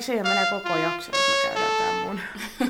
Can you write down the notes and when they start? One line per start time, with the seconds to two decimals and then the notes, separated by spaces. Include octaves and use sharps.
0.25 F5
0.65 F4
1.13 C#5
1.56 A4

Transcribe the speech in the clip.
siihen menee koko jakso, jos me käydään tää mun